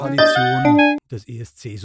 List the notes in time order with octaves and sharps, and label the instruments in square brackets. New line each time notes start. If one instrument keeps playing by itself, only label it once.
[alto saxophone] C#4
[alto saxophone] D4 [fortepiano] D#5 [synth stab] G6 A6
[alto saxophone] F#5
[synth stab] D4
[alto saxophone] G#5